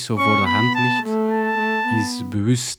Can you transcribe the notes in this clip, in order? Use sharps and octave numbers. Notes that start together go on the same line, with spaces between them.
C#4 C#6
B3 B5
A5
A3
A5
A3
B3